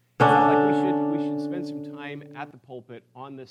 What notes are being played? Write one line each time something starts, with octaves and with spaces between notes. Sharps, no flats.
D3 C#4 D4